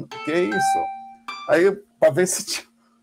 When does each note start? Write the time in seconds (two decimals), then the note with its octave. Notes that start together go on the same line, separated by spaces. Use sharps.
0.11 A4
0.52 G5
1.28 D6